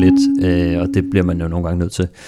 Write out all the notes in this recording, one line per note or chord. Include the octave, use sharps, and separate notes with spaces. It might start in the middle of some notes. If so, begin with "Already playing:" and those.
Already playing: C#4